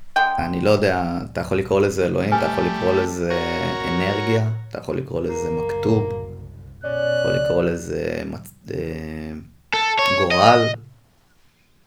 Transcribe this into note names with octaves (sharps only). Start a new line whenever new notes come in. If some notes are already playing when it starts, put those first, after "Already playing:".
D3 G#3 G5
G3 A3 B4 G#5
F#4 A#4 C#5
F#1 C2 A#3
B2 C#4 D5 F#6
A4
C#5
D#5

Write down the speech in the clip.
אני לא יודע, אתה יכול לקרוא לזה אלוהים, אתה יכול לקרוא לזה אנרגיה, אתה יכול לקרוא לזה מכתוב, יכול לקרוא לזה אה, גורל.